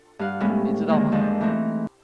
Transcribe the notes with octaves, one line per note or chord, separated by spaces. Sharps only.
G2 F5 F#5
A2 G3 G#3 B3 C#4 E4
D3 D#3 G#3 A#3
F2 F3 G#3 D4
E3 A3 C4 D#4